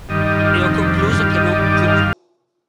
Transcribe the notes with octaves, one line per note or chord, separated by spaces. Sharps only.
G2 D#3 G3 D#5
D#5
F4
D4
F2 C3 D#3 G3 D#4
D4
G2 D#3 G3 F4
D#5
G2 D#3 G3 D5
D#5
F5